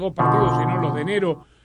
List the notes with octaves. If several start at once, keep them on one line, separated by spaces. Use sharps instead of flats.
B2 D3 F3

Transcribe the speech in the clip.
dos partidos sino los de enero